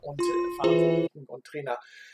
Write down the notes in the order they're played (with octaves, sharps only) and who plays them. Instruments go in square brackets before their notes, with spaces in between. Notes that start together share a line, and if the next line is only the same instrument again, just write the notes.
[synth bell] F4 C6
[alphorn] E3 [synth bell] F4 G#4 C5